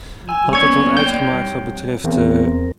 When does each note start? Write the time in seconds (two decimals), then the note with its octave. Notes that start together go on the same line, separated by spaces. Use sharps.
0.29 G5 G#5 E6
0.53 A#3 B3 C#4 C#5 D5 C#6 G#6
0.97 F2 C#5 G5 G6
1.33 G3
2.04 E2 C4 A#4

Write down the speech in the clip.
had dat wat uitgemaakt wat betreft eh,